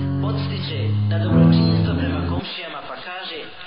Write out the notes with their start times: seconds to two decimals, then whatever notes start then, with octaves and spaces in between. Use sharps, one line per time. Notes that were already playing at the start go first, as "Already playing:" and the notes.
Already playing: F#2 C#3
0.67 G#2
1.27 E2 E3
1.88 F2 C#3